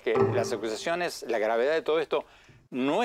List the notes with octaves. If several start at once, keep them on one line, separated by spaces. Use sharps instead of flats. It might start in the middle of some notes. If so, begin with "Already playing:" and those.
A2 C3